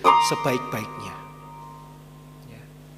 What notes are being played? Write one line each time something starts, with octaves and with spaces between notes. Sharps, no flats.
A#5 C6 D6 D#6